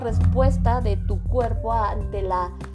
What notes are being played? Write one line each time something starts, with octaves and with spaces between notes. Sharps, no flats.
G1 F2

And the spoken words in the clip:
respuesta de tu cuerpo ante la,